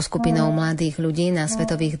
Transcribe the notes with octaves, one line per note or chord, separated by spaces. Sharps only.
A#3
A3
A3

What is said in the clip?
skupinou mladých ľudí na Svetových